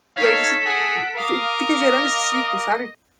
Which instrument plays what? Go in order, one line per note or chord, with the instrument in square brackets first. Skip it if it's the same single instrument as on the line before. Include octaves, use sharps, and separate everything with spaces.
[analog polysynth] D#4 C#5 [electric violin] A4 B6 [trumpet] F5
[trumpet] G#4 [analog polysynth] F#5 D7
[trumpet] A#4 [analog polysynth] F5 D6 D#6
[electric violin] D#5